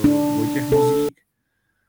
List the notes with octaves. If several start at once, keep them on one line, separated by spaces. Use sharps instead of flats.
D4
A4